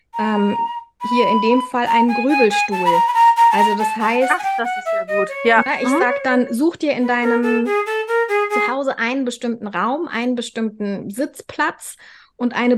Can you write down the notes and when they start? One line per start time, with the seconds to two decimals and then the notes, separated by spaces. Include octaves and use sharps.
0.14 A#5
1.01 B5
1.87 A#5
2.08 G#5
2.29 G#5
2.50 G#5
2.72 A5
2.85 B5
2.93 A#5
3.07 B5
3.14 A#5
3.37 A#5
3.51 A5
3.58 A#5
3.79 A5
4.00 A5
4.21 F#5
4.39 G#5
4.43 G5
4.64 F#5
4.86 E5
5.08 D#5
5.29 C#5
7.01 B4
7.22 A#4
7.43 A4
7.65 G#4
7.86 A4
8.08 A#4
8.28 G#4
8.50 G#4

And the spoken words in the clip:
ähm, hier in dem Fall ein Grübelstuhl. Also das heißt, ach, das ist ja gut. Ja, na, ich mhm. sag dann, such dir in deinem zu Hause einen bestimmten Raum, einen bestimmten Sitzplatz und eine